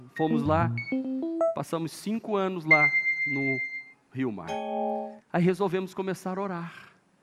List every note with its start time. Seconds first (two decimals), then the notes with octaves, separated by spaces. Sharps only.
0.16 A#6
0.31 A#3
0.45 F#2
0.60 A#2
0.78 C#7
0.92 C4
1.05 C4
1.22 E4
1.41 E5
2.71 C7
4.47 A3 G#4 C#5 D#5 G5 G#5